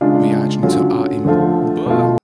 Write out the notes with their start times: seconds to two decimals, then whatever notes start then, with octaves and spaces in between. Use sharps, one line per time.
0.01 C#3 G#3 D4 F4
0.63 D3 F#3 C#4 F4
1.25 D3 F3 A3 F4
1.86 B2 A3 F4